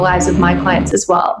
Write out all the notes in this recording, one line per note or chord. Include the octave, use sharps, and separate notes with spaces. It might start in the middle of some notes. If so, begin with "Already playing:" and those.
Already playing: D3
D#2
D4
D3 C4
C#4
D#2
A#3